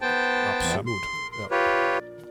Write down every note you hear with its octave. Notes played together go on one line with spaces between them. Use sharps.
B3 C5 G5 A5
C6
C6
F4 G4 B4 C#5